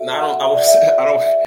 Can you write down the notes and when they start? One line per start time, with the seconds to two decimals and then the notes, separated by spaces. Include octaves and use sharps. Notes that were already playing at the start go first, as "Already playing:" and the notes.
Already playing: F#4 A4 D5 E5
0.19 F#5
0.30 F#5
0.43 E5
0.54 D5
0.67 E5
1.26 E5